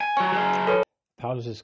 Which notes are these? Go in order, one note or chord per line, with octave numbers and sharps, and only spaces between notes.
G#5
F#3 C#5 G#5
F#3 G#4
A4 B4 C#5